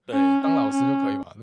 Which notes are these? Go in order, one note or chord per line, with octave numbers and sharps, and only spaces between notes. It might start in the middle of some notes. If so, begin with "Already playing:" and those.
C#4
C#4
C#4